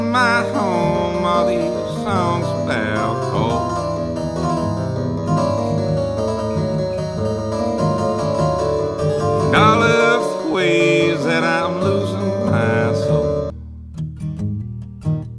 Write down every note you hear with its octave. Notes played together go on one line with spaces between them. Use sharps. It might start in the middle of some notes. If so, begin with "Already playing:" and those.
Already playing: D4
G3
D#3
A#3 D#4
G3
G#2
G3
A#3 D4
D#3
D#4
G#2
A#3
C3 D#4
E3
D4 E4
E2
E2
C3 F4 G4
C3
E4 F#4
E2
D#4 F4
E3
F4
E3 D4 E4
E2
E3 D#4
E2 F#4
F4
E4
E3 D#4
C3
E2
E2
F4
C#4 D4 E4
A#3
F#3
C#4
A2 D#4
E4
A2 D#4
F#3
F#3
F#3 D#4
A2
D#4
A2
D4 E4
A#3
F#3 D#4 F4
A2 D#4 F4
C#4 D4 E4
E4
F#3 D#4 F4
D3 E4 F#4
F#2
D3 G4
G#4
D3 F4 G4
D3 E4 F#4
F#2 D4
D3 D#4
F#4
D3 D#4 F4
F#3 D#4
F#3
D3
D3 D4
F#2 D4
B3
F#3
F#2
F#2 D4
F#2
G3
F#2
D3
F#2
D3
F#2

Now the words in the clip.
my home all these songs about coal. And all of the ways that I'm losing my soul.